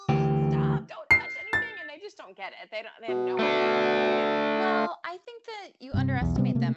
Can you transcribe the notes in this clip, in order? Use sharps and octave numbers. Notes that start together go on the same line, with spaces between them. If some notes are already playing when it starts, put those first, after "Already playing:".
D2 E3 G4
C7
A6
B2
A3 D4
G2 C3
B1 E2
C3 G3 B3 C4
C3 A3 A#3